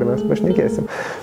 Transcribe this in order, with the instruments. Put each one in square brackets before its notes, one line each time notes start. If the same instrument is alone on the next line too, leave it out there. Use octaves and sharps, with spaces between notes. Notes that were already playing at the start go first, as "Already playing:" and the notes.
Already playing: [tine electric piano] G#3 G#4
A3 A4
A#3 A#4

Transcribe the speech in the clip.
ir mes pašnekėsim.